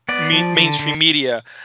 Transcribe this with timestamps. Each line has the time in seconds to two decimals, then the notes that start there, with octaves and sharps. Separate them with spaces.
0.09 B3 D5
0.32 F3
0.56 D3
0.79 D3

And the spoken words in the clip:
me- mainstream media,